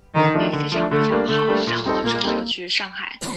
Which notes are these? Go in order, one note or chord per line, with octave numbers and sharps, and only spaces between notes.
D3 D#3
F3 A3 D4
D3
F3 A3 D4
D3 A3
G3 A#3 D4
D3 A3
G3 A#3 D4
A#2
G3 C4 D#4 A4
A#2 A#3
G3 C4 D#4 A4